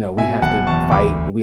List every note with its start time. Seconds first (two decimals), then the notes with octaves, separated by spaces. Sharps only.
0.17 B2 E5 G#5
0.42 F#1 F#5 A5
0.67 E2 A5 C#6
0.91 D2 B5 D6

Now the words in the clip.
know, we have to fight, we